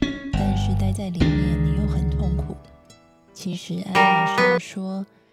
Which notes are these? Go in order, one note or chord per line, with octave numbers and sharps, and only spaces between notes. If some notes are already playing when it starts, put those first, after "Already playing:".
C#4
G1
C#2 D#3 G#3 D4
G3 A#4
B3